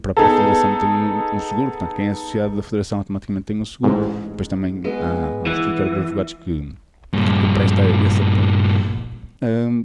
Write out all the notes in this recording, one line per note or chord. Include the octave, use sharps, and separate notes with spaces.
B3 D#4 G#4 A4
A1 G#2
G#3 B3
E3 F#5
G2 A#2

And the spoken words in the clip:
própria Federação tem um, um, seguro, portanto, quem é associado da Federação automaticamente tem um seguro. Depois também há, há um escritório de advogados que, que presta esse apoio. Um,